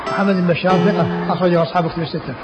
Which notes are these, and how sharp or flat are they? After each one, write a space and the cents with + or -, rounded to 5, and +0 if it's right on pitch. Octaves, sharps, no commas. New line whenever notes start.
G4 +0 E5 +0
F3 +0 C4 +0 G#4 +40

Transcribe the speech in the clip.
محمد بن بشار ثقة أخرجه أصحاب كتب الستة.